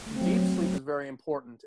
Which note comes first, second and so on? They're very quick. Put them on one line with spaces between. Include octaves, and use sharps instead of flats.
A3 G3 C4 F#3